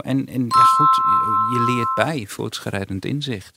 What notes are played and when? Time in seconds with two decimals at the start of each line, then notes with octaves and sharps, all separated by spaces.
0.51 C6 E6